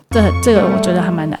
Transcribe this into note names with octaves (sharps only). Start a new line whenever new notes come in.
F2 C#6
G3 A3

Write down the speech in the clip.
这这个我觉得还蛮难。